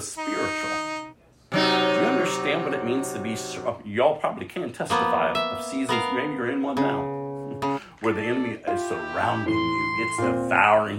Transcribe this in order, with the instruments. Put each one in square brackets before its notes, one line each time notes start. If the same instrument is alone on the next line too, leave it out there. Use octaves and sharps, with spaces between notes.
[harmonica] D#4
[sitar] C3 F#3 D#4
[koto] F3 A#3 B3
E5
B3 A#4 F5
C#3
C#3
[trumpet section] A4 D5
[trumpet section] E4 G4 [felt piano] F4
[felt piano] A2 E3 [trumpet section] C6
[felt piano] A#2 C4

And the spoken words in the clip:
spiritual, do you understand what it means to be? Uh, y'all probably can testify of, of seasons, maybe you're in one now, where the enemy is surrounding you. It's devouring,